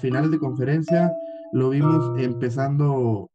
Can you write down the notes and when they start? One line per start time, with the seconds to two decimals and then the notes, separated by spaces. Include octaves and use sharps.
0.11 D4 D#4
0.88 E5
1.81 B2 F4 D#5 A#5 D6 E6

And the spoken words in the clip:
finales de conferencia, lo vimos empezando